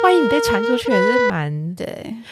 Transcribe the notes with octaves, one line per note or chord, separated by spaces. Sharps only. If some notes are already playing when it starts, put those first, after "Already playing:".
Already playing: A#4
A#4
B4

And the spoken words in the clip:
万一你被传出去，也是蛮对，